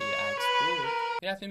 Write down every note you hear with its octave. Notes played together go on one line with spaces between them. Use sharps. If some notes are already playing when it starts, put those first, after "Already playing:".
Already playing: C#5
B4
A#4